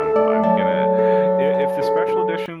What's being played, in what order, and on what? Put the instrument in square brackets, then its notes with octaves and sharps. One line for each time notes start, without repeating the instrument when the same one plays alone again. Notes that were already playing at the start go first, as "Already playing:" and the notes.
Already playing: [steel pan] A4
[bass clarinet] A3 [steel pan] D5
[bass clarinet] F#3 [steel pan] A5
[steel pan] A4
A4
D5
A5
A4
A4